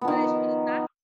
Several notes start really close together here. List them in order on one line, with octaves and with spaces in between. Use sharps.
B3 F3 D#3